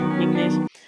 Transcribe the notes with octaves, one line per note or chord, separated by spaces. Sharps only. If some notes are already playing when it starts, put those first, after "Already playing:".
Already playing: D#3 F#3 B3
C#4
D4